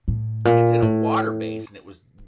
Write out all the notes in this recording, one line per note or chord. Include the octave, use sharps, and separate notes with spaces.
A2
A#2
A2